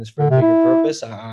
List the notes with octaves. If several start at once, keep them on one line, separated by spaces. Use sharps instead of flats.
D3
C3
E4